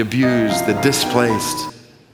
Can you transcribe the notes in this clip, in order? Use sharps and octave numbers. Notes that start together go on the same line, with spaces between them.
C2 D#5
C3 F3 C4 F5
B1 F5
B2 B3 D4 G5
D#2 B5